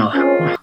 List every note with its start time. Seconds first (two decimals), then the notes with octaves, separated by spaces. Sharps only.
0.14 A#2 F3 G#3 C4 C#4 F4